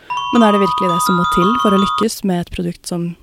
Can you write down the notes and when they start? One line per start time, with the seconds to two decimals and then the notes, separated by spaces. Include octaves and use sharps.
0.10 B5
0.17 C#6
0.35 D#6
0.41 C#6
0.65 B5
0.89 D#6
1.06 F6
1.24 D#6
1.42 C#6
1.60 C#6
1.79 D#6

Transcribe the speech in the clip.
Men er det virkelig det som må til for å lykkes med et produkt som,